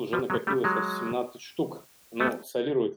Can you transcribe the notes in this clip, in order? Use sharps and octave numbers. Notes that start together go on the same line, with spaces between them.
F3 G3
F#3 G#3
G3 A3
F#3 G#3
A3 B3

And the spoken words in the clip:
уже накопилось аж 17 штук. Ну, солирует